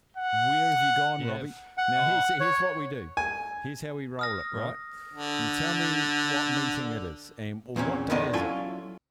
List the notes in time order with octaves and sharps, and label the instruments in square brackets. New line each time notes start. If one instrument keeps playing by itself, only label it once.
[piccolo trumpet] F#5
[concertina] F#5
C#5
[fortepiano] G#5
[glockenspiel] D#6 F6 A#6
[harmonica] D3
[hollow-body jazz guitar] E2 A#2 C4 C#4
E2 A2 D3 D#3 D4 D#5
F#3 C#4 E4 F4 A4 G#5